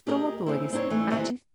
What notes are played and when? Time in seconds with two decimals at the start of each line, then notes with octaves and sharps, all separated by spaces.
0.07 G4 G#4 A#4 D#5
0.46 C#3 C4 E4
0.72 C4 D4 D#4 C5 C#5
0.90 E3 A3
1.10 E2 G2 C3 D#3 E3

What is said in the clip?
Promotores, AT,